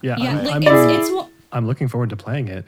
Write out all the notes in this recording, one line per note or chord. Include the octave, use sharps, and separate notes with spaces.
E4 G#4 D5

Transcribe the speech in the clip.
Yeah. Yeah, I'm, like, I'm, it's it's well, I'm looking forward to playing it.